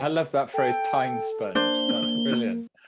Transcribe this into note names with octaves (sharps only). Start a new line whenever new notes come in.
A4 G5
A#3 D4 C5 G7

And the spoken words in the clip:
I love that phrase, time sponge. That's brilliant.